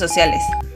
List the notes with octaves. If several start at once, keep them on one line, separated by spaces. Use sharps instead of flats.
G#5